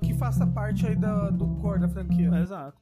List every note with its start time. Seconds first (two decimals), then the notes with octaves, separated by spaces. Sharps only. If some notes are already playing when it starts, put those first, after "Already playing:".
0.02 C2 C3 E3
0.36 F3
0.71 G3
0.79 F3
0.88 E3
0.97 F3
1.06 G3
1.14 F3
1.22 E3
1.30 F3
1.40 C#2 C#3 E3
1.65 E3
1.75 F3
2.09 F3